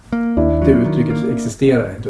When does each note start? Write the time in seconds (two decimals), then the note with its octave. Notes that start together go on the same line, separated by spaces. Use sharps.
0.13 A#3
0.37 D#2 D4 E4
0.62 F#3
0.85 D#3
1.10 A#3